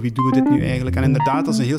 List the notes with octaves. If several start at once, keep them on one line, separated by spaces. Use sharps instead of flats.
C6
C4
D4
G#1
F2
D3
A#5
C#4
A3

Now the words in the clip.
wie doen we dit nu eigenlijk? En inderdaad, als een heel